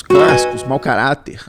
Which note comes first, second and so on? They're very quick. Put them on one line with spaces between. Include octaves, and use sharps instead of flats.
F#4 E5 D#5 B4 G#5